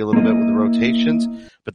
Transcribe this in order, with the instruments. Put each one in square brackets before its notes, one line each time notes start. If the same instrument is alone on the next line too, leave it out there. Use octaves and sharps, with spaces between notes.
[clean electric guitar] A#3 E4 D#5